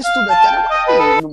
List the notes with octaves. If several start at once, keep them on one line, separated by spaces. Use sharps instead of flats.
F5
A5
G5
D#5
B4
A4